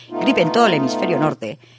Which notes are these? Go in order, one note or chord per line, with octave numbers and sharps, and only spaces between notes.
A3 B3 D#4 F4